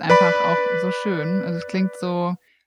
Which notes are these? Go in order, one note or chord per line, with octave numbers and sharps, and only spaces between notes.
B4 D5 B5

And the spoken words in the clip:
einfach auch so schön. Also es klingt so